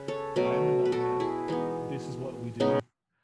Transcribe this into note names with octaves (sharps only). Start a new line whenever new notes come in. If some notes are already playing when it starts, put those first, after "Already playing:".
Already playing: C#3 B4
A4 C#5
B2 F#3 A3
B4
F#4 A4
E4 G#4
E3 G#3 B3 D#4
C#3 G#3 B3 D#4